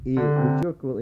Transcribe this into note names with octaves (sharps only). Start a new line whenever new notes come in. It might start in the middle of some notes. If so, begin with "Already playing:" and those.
D3
C3